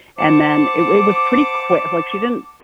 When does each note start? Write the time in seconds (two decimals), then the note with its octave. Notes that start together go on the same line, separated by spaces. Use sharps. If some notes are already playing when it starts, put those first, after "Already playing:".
0.18 C5 F#5 A5 D6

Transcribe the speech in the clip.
and then it, it was pretty quick. Like she didn't